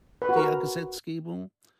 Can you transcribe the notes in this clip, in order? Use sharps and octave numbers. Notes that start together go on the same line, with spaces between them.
B4
F#4
A#4